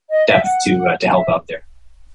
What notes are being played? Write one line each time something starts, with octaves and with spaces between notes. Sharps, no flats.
D#5
E5
F#5
E5